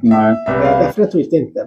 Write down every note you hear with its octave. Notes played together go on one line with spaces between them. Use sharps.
E5
C2 C3 G3 B3 E5
F5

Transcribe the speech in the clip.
Nej. Eh, definitivt inte.